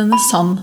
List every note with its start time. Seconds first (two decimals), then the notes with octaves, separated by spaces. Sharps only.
0.12 B5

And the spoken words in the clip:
Den er sann.